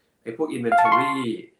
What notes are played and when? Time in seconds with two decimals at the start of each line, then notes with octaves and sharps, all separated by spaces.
0.72 F5
0.78 A5
0.85 C#6
0.92 C6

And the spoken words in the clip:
ไอ้พวก inventory